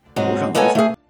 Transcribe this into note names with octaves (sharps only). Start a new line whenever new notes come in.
G#2 F#3 G#3 C4
G#3 A#3 B3 A4 C#5 G#5
A3 G#4